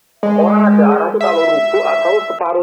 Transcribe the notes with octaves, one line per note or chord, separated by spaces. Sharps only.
G#3
E5